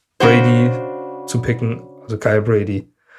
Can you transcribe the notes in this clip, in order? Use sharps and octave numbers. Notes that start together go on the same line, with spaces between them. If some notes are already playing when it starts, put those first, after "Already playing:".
C#3 D4 F#4 C5